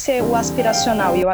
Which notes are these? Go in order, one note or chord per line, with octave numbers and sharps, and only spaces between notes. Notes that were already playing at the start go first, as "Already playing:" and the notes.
E2 D3 G3 C4
G5
F5
G5
D3 G3 C4 G5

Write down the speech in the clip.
ser o aspiracional. E,